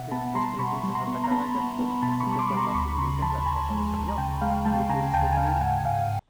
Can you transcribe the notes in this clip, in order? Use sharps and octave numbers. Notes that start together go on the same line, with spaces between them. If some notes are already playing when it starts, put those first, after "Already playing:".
Already playing: B2 E5 F#5
B3 A5 B5
G3 A#5 C6
B2 B5 C#6
G3
A#5 C6
B3
A#5
B3 A5 B5
B3
B3
B2 A5 B5
B5 C#6
G3
C#6
C6 D6
G3 C#6
A#5 C6
D2 B5 C#6
C#3 A#5 C6
F3 A5 B5
D2 G#5 A#5
G#3
D2
A#5
C#3 G5 A5
G#3 F5 G5
G#3 G5 A5
C#3 G#5 A#5
D2 G5 A5
G#5
C#3 F5 G5
G#2 F#5 G#5
G#2 F5 G5